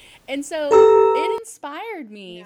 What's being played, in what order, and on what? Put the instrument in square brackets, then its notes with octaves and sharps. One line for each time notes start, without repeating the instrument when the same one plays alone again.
[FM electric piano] G4 A4 [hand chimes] B4 A#5 E6